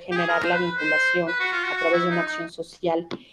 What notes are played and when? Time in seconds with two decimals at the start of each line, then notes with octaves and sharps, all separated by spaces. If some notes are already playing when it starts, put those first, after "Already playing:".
0.11 G4
0.16 G#4
0.29 A#4
0.43 C5
0.54 B4
0.78 C5
1.27 B4
1.40 F#4
1.52 F4
1.64 F#4
1.77 F#4
1.93 E4
2.10 D#4
2.26 D#4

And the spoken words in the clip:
generar la vinculación a través de una acción social.